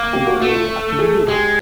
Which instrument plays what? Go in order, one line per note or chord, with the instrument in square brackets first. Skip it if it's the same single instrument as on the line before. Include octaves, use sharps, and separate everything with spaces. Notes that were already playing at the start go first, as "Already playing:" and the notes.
Already playing: [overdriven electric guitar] A#3
[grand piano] G4
F#4
[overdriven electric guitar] A3 [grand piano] F#4
[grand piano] F4
A4
G#4
[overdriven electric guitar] G#3 [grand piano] G4